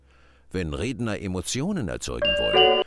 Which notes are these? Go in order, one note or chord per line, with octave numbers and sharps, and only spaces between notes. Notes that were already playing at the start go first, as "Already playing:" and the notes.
D5 F7
F#4 A4 C#5 F#5 F7 F#7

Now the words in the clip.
Wenn Redner Emotionen erzeugen wollen,